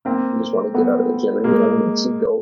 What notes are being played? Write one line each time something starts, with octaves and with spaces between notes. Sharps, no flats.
A#3 C4
A3 B3
G#3 A#3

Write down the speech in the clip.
we just want to get out of the gym and get on the and go.